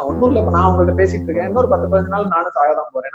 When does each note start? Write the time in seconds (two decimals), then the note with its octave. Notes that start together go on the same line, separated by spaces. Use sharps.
0.09 E2
0.25 F2
1.33 A2
1.45 G2
1.56 F2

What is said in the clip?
ஒண்ணும் இல்ல இப்ப நான் உங்கள்ட்ட பேசிட்டு இருக்கேன் இன்னொரு பத்து பதினஞ்சு நாள் நானும் சாகதான் போறேன்.